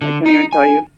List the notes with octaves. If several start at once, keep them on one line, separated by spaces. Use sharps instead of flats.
D3
D#4
G#5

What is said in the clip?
I can't even tell you.